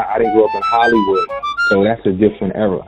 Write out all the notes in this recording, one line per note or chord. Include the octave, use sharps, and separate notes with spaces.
F#5
A5
E6
G6
B5
E6
C#5
D6
F6